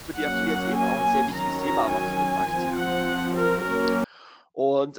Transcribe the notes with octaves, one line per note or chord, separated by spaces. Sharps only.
F#3 A#3 C#4 F#5
G#5
D#3 F#3 C#4 A#5
A#5
G#5
F3 C4
F#5
A#4
F#3 A#3 C#4 A#4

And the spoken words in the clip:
für die Affiliates eben auch ein sehr wichtiges Thema am Affiliate Marketing. Und